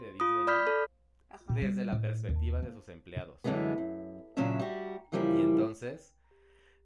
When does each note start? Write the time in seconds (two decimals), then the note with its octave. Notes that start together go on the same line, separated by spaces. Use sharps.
0.20 F4 D#6
0.47 D5 B5 F6 G6 B6
0.67 A4
1.49 A#2
1.62 G3
1.92 A2
2.29 D#2
2.62 A#3
3.44 F#2 D3 E3 F#3 G#3 B3
3.78 F#2
4.37 A#2 C#3 F#3 C#4 D4 E5
4.59 G3 F#4
5.12 C#3 E3 F3 G3 G#3 A#3